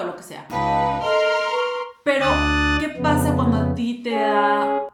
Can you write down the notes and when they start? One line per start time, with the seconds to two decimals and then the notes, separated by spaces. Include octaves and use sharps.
0.51 C#2 D#4 B4 F5 G5 A5
1.01 A4 A#4 D#5 C6 F6
1.51 B4 C#6
2.21 D2 D4 D5 D#6 F#6 A6
2.97 F2 C#3 B3
4.12 C#4 G#4